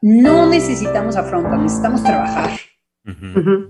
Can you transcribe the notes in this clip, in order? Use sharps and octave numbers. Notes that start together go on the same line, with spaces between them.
C2 C3 G3 E5
D5
A1 A2 A3
G5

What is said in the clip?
No necesitamos afronta, necesitamos trabajar.